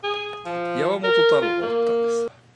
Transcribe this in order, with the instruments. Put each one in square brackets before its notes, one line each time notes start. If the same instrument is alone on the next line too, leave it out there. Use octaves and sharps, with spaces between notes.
[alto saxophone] G#4
F3
A#4
F4
A#3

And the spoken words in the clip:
山本太郎がおったんです